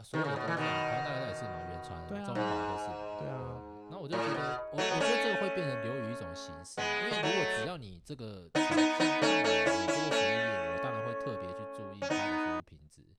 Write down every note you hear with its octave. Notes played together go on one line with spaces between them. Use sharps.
D#3
C#3
B2
E3
B2 D#3
G#2
A2
B2
F#3 A3
B3
A3 C#4
G#3 B3
G#3
F#3 A3
B3 D#4
E4
B3 D#4
B3 D#4
A3 C#4
A3 C#4
C#4 E4
C#4 E4
A3 C#4
C#4
B3 D#4